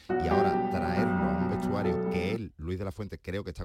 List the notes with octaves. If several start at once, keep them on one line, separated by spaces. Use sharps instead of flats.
B1 F#4
G3 G4
B2
B1
B1
G3
B2
B1
B1 A4
G3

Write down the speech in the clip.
y ahora traerlo a un vestuario que él, Luis de la Fuente, creo que está